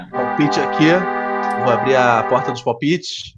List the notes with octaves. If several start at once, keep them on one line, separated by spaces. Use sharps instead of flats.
G#3 B3 G4